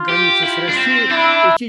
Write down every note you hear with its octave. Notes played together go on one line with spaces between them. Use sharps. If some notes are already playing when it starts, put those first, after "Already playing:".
Already playing: F4
G4
E4
D4
C4
D4 E4